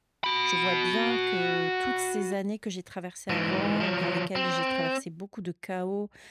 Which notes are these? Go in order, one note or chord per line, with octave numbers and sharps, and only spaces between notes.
F#4 B5
G#2 E3
F3 F#3
C4